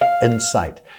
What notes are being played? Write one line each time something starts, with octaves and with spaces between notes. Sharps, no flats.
F5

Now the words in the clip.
insight